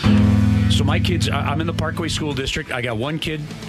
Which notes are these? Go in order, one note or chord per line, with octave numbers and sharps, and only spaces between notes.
E2 G#2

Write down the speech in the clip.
So my kids, I'm in the Parkway School District. I got one kid